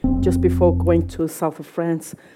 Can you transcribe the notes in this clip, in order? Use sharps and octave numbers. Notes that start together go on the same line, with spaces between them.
F1 C4